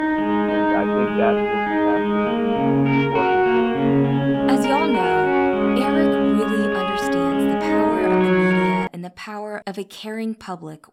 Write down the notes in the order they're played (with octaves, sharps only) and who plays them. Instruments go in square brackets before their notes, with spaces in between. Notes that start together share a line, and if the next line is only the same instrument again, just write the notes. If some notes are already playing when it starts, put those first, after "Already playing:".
Already playing: [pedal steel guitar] D#4
G#3
D#4
G#3
G#3
G#4
D#4
G#3
A#3
C#3
A#4
F#4
A#3
C#3
C#4
G#3
A#4
F#4
C#4
G#3
C#4
G#3
C#5
G#4
C#4
G#3
D#4
F#3
C#5
A#4